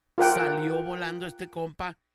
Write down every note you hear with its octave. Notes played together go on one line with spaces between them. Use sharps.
F4 A#4 F#5 G5